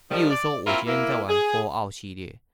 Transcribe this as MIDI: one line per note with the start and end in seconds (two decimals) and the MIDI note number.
0.11 0.27 51
0.11 0.27 53
0.11 0.27 55
0.30 0.57 74
0.66 0.79 58
0.66 0.79 60
0.66 0.79 64
0.66 0.79 65
0.66 0.79 70
0.66 0.79 76
0.86 1.20 58
0.86 1.20 64
1.29 1.59 68